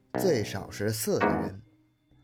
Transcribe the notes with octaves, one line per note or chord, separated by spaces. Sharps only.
B1
G#1 E2 G#2 A#3 F#4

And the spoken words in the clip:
最少是四个人。